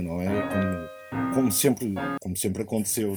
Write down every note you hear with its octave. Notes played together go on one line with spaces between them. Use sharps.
F#1 F2 C#3 F5
D#5
C#5
C5 D#5
C2 C3 F3
C#3 F3 C#5 F5